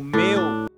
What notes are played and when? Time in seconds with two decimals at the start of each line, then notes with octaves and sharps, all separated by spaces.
0.13 A2 D4
0.36 D4